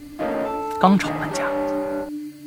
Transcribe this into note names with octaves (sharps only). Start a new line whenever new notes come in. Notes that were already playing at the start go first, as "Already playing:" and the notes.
A3 A#3 C#4 D#4 F4
A4
B1 D#3 D4 G#4
G3 D4 C#5